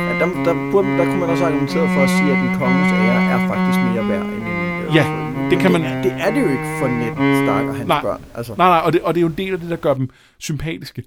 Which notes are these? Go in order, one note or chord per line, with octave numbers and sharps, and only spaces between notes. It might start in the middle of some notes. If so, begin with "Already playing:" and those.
Already playing: F3
C#3
C#3
C#3
F#3
F#3
F#3
G#3
F3
D#3
C#3
C3
D#3
C#3